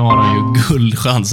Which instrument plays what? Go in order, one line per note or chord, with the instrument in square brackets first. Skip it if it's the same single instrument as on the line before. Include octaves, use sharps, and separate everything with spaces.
[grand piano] C3 C6